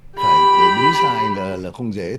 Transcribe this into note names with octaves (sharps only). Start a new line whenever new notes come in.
G4 B5